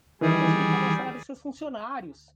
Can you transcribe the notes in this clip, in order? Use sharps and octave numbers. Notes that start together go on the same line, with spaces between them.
D#3 E3 G3 G#4